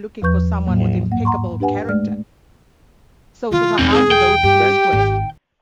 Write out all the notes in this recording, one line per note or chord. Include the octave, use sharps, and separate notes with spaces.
E2 F3 B4 C#6 G6
A2 F#3 A#3
G#2 A#3 F#5
F#5 A#5 C6 C#6
D4 G4 B4 F#5 G#5
G#3 A3 D5 F6
C3 E3 F4
E1 E2 C4 D#4
G#4
G5
G2 G4
G#1 D#4